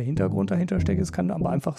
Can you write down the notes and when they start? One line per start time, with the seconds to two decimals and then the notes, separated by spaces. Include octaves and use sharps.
0.16 G#2 D#3 B3 D4
0.78 F2 D#3 B3
1.41 C3 F3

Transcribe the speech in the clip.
Hintergrund dahinter steckt. Es kann aber einfach